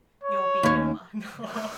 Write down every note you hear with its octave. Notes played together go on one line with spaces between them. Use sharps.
C#5
D#2 C#4